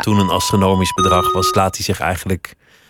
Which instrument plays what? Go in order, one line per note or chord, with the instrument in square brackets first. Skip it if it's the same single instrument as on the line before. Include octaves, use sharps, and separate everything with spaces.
[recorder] B5
[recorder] F#4 [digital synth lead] D#6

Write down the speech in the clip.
toen een astronomisch bedrag was, laat hij zich eigenlijk,